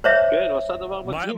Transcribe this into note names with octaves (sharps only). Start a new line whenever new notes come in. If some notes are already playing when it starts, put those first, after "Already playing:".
C5 C#5 E5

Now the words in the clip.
כן, הוא עשה דבר מדהים.